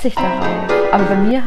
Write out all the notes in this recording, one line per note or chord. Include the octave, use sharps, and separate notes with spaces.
C4 E5 A#5 B5
A3 D#4 G#4
F4 G4 G#4 B4 D5
D#3 F#4 G4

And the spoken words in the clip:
sich darauf. Aber bei mir